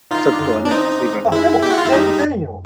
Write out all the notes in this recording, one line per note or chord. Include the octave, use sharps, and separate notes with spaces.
D#4 F4
D4
C#4
D4
C4 D#4
G#3 E4
G4
F#4
F4
E4
G3 D#4